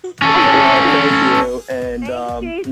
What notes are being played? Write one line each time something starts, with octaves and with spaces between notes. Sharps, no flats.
C#4 A4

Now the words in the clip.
Well, thank you. And Thanks, um, Jason.